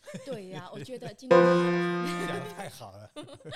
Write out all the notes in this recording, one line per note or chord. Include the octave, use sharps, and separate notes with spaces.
F3 B4 C5